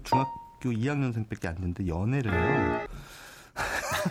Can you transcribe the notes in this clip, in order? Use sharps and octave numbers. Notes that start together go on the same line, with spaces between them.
A#5
A#1 A#3 D4 G#4 E5